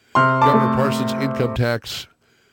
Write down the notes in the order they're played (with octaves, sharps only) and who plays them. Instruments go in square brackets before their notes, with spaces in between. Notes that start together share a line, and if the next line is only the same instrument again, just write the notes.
[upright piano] C3 C6 F6
A5 D6
A3